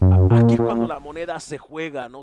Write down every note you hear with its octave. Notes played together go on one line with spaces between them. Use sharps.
F#2
A#2
A#2